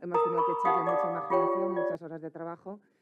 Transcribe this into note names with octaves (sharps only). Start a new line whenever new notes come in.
A#4 A#5 D#6
B5 C#6
D#4 G4 F5 F#5 D#6
D5 D6
F4 G4 C#5 G5
D5